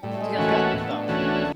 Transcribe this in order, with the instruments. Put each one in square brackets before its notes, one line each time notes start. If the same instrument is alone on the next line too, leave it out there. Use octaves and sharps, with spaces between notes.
[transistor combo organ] A2 [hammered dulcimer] G3
[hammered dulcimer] A3
G#3
[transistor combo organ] E3 A3 C#4 F#4 [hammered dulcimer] A#3
[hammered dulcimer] B3
[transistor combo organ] A2
[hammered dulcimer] D4
[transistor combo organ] E3 A3 C#4 F#4
[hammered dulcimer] D4